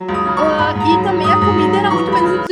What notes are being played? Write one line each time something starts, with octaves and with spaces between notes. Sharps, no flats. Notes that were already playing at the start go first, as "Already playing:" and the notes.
Already playing: F#3
C#2
D#6
C#3
C#6
C#2
G#2 B5
G#2
A#5
F#3
F#3
G#2 D#6
G#2
F#3
F#3
E3 C#6
C#2
B5
C#3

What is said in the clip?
Uh, e também a comida era muito menos